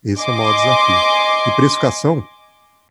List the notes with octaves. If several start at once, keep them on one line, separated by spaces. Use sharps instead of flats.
D#5 G#5 C6 D6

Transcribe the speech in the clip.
Esse é o maior desafio. E precificação,